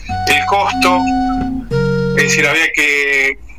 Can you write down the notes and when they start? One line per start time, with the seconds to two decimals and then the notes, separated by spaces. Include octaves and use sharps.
0.09 F#2 F#5
0.71 C4 F#5
1.38 D#2 D4
1.71 C#3 F#3 A#4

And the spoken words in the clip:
el costo, es decir, había que,